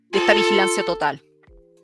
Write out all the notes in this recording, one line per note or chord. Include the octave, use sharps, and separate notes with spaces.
F4 A4